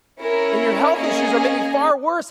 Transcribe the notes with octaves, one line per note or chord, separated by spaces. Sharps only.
C#4 E4 A#4 C#5
A#3 C#4 G#4 D#5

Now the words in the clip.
And your health issues are maybe far worse.